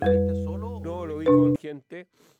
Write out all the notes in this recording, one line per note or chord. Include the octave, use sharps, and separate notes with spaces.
F2 G3 B4
C3 D4 B4